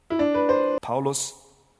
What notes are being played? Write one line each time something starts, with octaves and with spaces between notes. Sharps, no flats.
E4
D4
B4
C5